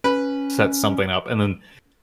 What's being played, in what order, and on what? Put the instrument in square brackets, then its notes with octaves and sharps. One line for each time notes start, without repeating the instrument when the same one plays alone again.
[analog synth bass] C#4 [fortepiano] B4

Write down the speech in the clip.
set something up, and then